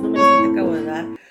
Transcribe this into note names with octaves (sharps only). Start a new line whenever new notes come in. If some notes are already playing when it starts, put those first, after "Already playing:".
Already playing: A2 C4
A3 C#5
A2
A#3